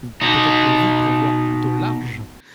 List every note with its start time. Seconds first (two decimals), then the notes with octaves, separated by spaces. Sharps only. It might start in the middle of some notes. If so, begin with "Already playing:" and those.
0.21 B2 D#4